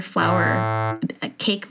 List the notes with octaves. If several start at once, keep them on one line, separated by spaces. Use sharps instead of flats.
A2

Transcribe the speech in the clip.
flour cake